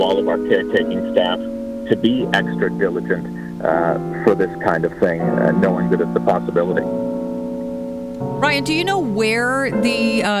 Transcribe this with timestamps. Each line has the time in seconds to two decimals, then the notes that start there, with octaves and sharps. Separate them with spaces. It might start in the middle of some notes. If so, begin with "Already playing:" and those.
Already playing: G#3 B3 D#4
0.69 A#3 C#4 E4
2.19 D3 F3 A#3
3.69 E3 G3 C4 F4
5.20 F3 A#3 D4 F#4
6.70 B2 F#3 A3 C#4 E4
8.20 C#3 F#3 A3
9.70 A#3 C#4 E4 A4 C5